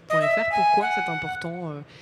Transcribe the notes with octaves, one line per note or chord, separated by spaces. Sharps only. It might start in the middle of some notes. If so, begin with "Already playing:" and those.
D#5
E5
G#5
F#5